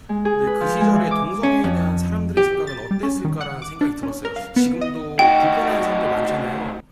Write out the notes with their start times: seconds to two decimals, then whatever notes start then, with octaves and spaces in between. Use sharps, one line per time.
0.09 G#3
0.25 G#4
0.47 B4
0.61 F3
0.81 G#3
0.94 E3
1.11 D6
1.43 C#4
1.64 F2
2.37 G4
2.67 A6
2.91 G3
3.03 C#4
3.25 D#3
3.41 F#5
3.62 D6
3.81 D4
4.03 C#4
4.25 A#4
4.36 F5
4.56 B3
4.81 D#5
5.19 A2 D#4 F#4 G5